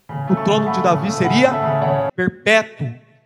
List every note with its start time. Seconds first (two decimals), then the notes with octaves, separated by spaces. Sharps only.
0.09 C#3
0.28 A3
0.37 A5 C#6
0.47 C#3
0.66 A3 F#5 B5
0.86 C#3
1.06 A3
1.24 C#3 F#5 B5
1.44 A3
1.53 E5 A5
1.63 C#3
1.81 C#3 C#5 F#5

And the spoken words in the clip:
e que o trono de Davi seria perpétuo.